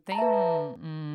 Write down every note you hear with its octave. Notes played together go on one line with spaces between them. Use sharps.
B4 E5 A5 A#5